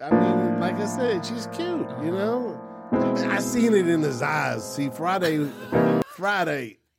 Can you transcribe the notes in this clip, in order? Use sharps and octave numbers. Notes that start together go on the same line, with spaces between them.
A2 F3 A#3 D4
B2 G#3 C4 E4
C3 E3 G3 A#3 D#4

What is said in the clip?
I mean, like I said, she's cute. You Uh-huh. know, but I seen it in his eyes. See, Friday, Friday.